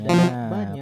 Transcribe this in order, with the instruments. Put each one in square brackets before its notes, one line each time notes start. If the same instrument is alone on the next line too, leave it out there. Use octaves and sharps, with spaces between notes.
[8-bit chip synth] F3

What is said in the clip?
ada, banyak.